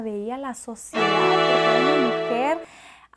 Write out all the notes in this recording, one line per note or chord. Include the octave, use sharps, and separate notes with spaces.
E3 A3 F#4 D5 E5